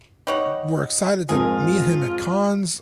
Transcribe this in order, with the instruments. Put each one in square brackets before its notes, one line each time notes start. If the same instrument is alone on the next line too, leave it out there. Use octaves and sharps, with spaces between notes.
[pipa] G3 C#5 F#5 [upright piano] D#4
[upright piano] F2 G#2 A#4 [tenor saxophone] F4 [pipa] G#4